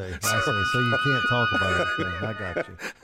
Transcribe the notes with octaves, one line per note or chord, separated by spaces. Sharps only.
D#6 F#6